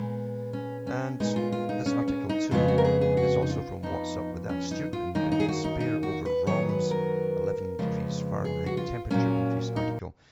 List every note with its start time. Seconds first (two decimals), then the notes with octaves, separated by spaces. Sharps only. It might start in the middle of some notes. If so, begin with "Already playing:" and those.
Already playing: A#2 G#3 B3
0.53 C#4
0.87 C#4
1.20 A#2 G#3 B3 D#4
1.36 F4
1.52 F4
1.69 D#4
1.86 C#4
2.08 C#4
2.29 D#4
2.51 F2 C#3 G#3 B3 F4
2.68 F#4
2.78 A#4
2.85 G#4
3.01 G#4
3.17 F#4
3.42 D#4
3.50 F4
3.83 F2 F3 B3 D#4
4.49 C#4
4.71 D#4
4.93 F4
5.15 F#2 D#3 A#3 D#4
5.32 D#4
5.40 G#4
5.48 F#4
5.64 D#4
5.80 D#4
6.03 F#4
6.26 B4
6.46 F#2 D#3 F#3 B3 C#5
6.69 B4
6.91 A#4
7.79 F2 C#3 F3 G#3 B3
8.45 G#4
8.66 F#4
8.77 F4
9.10 A#2 F#3 A#3 C#4
9.76 D#4